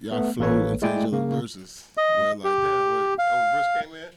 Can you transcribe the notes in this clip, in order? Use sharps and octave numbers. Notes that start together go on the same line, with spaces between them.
A3 B3
A1 A#3 A4 B4 C#5
G#3 A3 E4 D5 G5 G#5
C#3 A#3
D#5
G4
F5